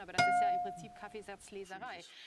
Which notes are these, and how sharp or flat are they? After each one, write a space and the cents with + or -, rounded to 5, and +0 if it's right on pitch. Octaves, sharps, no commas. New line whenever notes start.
F5 +35